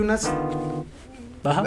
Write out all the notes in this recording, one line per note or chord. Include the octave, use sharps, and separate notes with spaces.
D3 D#3 B3 F4